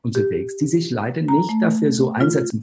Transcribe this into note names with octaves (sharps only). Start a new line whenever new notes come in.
G4
A#5
A3
F4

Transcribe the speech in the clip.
unterwegs, die sich leider nicht dafür so einsetzen